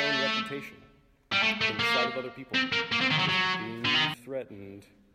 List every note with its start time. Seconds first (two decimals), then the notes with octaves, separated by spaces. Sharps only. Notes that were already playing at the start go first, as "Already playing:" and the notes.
Already playing: A3
1.32 G3
1.43 A3
1.61 A3
1.79 A#3
2.55 C4
2.73 A#3
2.92 A#3
3.01 C4
3.11 D#3
3.19 F#3
3.29 F#3
3.85 D3
3.95 D#3